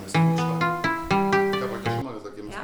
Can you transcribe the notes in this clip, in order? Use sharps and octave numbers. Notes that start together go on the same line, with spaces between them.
E3
B3
F4
E4
G3
G4
D5
A#2